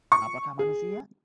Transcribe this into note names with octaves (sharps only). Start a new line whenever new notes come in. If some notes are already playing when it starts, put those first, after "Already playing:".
C#6
G#4